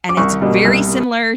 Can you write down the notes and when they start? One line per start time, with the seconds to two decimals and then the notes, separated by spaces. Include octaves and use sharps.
0.09 D6
0.17 C2 C#6
0.41 B2 G3 A#3
0.65 C2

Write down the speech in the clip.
and it's very similar